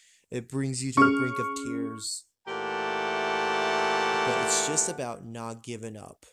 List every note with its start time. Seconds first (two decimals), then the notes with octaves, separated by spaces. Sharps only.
0.97 C#4 G#4 C#6 F6
2.47 A#2 E3 A3 G4 F#5 A5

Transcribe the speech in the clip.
it brings you to the brink of tears. But it's just about not giving up.